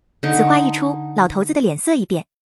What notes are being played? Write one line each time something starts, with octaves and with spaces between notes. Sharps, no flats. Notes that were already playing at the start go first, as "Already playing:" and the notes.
D3 D#4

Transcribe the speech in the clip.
此话一出，老头子的脸色一变。